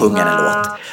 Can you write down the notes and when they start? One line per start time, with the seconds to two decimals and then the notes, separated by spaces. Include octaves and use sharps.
0.12 G#3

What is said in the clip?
sjunger en låt.